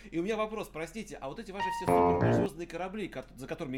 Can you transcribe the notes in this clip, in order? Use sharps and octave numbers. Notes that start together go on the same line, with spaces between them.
A#5
F2
A#1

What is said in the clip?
И у меня вопрос, простите, а вот эти ваши все супер межзвездные корабли, за которыми